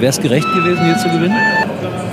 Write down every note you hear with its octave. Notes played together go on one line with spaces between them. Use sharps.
E6
F#5
A5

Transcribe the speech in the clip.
Wäre es gerecht gewesen, hier zu gewinnen?